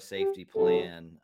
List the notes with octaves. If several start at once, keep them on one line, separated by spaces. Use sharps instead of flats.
G4
E2 C3 F#3 A4